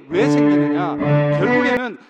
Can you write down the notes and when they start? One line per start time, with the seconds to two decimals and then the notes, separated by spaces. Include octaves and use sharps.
0.13 D3
1.00 D3
1.43 B3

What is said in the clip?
왜 생기느냐? 결국에는